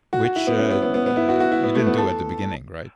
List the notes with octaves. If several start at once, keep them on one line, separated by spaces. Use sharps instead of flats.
F#4
F#4
E4
B3
C#4
B3
B3
B3
B3
E4
F#4
F#4
E4
B3
A3
B3
A4